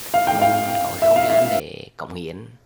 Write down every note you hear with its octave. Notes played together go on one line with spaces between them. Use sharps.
F5
G5
F5
E5
F5
E5